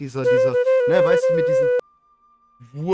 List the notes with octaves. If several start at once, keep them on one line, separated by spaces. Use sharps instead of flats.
B4
C5
B4
C5
B4
C5
B4
C5
B4
C5
B4